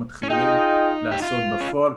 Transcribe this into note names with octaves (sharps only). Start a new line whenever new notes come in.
C#4
D#4 F4 G#4 D#5 G5
G4
F4
C#4